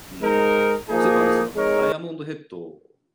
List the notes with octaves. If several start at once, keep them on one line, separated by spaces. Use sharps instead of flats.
G#2 G#3 D#4 A#4
F3 A#3 D#4 G#4
G#3 D#4 A#4 C#5